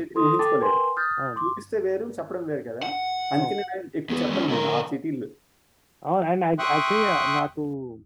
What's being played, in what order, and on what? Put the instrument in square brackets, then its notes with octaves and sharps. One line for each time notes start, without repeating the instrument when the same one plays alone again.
[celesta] E4 A4 C6 D#6
A4 G5 A5 D6 A6
A#4 B4 G5 G#5 C6
D#6 F6 G6 A6
C6 D6
[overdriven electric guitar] F#5
E2 B3
G2 C#4
D3 A#4
[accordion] E5 G5 C6 C#6 D#6 F#6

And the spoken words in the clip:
సిటీని ఊహించుకోలేడు. చూపిస్తే వేరు చెప్పడం వేరు కదా. అందుకనే నేను ఎక్కువ చెప్పను నేను ఆ సిటీలు అవును అండ్ యాక్చువల్లీ నాకు